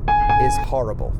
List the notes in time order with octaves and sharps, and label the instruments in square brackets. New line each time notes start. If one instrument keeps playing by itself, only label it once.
[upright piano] G#5
G#5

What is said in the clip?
is horrible.